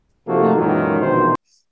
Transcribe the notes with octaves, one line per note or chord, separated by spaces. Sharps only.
C3 F3 A#3 D#4 F#4 A4
F#2 A#2 D#3 E3 G#3
A#1 B2 D#3 E3 C5